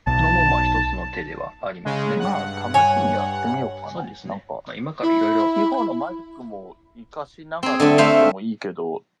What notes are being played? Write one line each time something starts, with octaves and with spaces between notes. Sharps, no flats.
B1 A5
C#3 G#3
G2 F#5
C#5 G#5
E4
C4 G#4
D3 A3 D4
A3 C4 C5 E5 F5